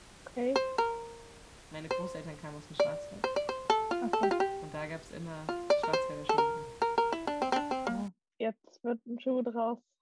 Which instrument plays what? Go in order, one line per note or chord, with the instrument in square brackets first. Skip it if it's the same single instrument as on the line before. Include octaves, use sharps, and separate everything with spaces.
[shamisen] C5
A#4
C5
D5
C5
D5
C5
A4
F4
A4
G4
F4
G4
F4
D5
A#4
C5
A4
A#4
A#4
A#4
E4
D4
C4
C4
D4
C4
A#3